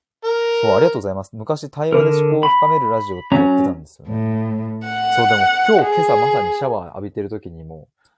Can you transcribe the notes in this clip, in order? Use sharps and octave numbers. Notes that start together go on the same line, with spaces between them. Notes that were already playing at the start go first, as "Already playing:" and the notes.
A#4
D3 A#4
B5
F#3 C#4 A#5
A2
F#5
G#4